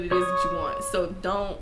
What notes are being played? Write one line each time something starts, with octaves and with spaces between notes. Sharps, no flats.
C#5 C#6 D#6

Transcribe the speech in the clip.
it is that you want so don't